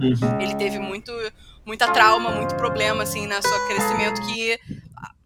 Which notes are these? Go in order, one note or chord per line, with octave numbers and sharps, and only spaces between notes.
C#2
G#3 C#4 F4 A4
E2 G2 C#3 C5
B4
B1 G#3 G#4 A4 F5 A5 A#5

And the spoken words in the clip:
Uhum. Ele teve muito, muita trauma, muito problema, assim, na seu crescimento que,